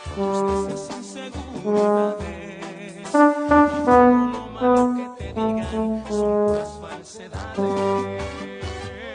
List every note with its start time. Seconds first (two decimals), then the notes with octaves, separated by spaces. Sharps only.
0.17 G3
1.65 G#3
3.14 D4
3.51 D4
3.87 B3
4.61 B3
5.36 A3
5.73 A3
6.10 G#3
7.58 G3